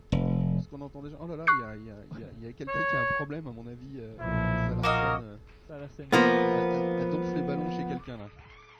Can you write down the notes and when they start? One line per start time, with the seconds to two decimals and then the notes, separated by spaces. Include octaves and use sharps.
0.12 F1
1.47 C#6 F#6 C7
2.68 C#5
4.20 B1 A#2 F3 E4
4.83 A#3 F#4 A#4 D#5
6.12 F3 A#3 B3